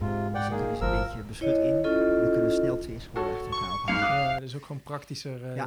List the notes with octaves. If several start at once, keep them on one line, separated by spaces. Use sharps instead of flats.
G#2 C3 F4
D5 F#5 G5
D#3 A#3 G#4
G1 F3 A#4 E6
E4 C#5 D#5
C#4 E4 F4 A4 D#5
F#4 A4 C#5
C#6
G#2 F5 C#7
D6 D#6 F#6